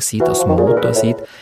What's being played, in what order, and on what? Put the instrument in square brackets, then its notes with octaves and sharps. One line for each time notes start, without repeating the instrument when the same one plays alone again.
[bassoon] E3 [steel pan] F#4
[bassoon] F3
D#3
[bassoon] A#2 [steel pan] G#4
[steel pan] A#4
[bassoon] A#2
[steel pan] B4
[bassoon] A#2
A2